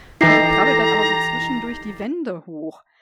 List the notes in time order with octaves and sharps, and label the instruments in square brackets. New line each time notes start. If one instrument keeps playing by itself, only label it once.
[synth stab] E3 D#4 E4 [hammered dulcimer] G4 A4 [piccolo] A#5 [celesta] A#6 C7